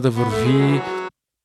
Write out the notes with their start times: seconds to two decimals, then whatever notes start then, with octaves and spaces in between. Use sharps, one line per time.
0.16 B3
0.30 A3
0.45 G#3
0.59 F#3
0.67 E3
0.75 F#3